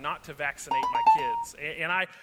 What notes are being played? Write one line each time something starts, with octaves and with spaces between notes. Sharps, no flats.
A#5
B5
A#5
A5
A#5